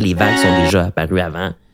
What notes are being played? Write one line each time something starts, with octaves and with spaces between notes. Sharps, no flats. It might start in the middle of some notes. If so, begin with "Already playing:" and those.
C#4 F#4 A#5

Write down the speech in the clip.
Les vagues sont déjà apparues avant.